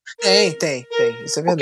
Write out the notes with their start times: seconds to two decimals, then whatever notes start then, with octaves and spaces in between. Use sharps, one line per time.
0.19 A#4
0.91 A#4